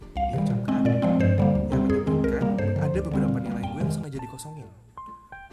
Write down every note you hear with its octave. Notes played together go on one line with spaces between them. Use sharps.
C2 F5
C3 D#3 G3
A#2
G#3 C4
A#2 D5
F3 G#3 C4
G2 C5
D3 G3 A#3
D2
C3 G3 C4
F2 G#4
D#3 G#3 C4
C2 A#4
C3 G3 A#3
G2 C5
D3 F3
D2
D3 G3 C4
A#2
G3 A#3
F2 G5
C3 D#3 G#3